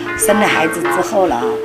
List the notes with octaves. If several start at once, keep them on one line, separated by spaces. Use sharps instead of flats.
G#3 F4
A#2 E3 A3 A#4
A3 A#3 C#4 D#4 C5
A#2 C#3 G#3 A3 D4 C5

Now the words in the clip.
生了孩子之后了，